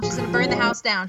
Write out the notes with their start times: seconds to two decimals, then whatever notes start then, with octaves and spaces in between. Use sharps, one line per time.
0.02 F3 G#4
0.18 F3 G#4
0.34 C#4 F#4
0.49 G#3 F4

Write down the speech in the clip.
She's gonna burn the house down.